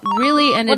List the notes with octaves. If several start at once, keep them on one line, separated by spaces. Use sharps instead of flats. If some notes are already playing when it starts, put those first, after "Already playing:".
C#6
A#5
E6
D6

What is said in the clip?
It really ended.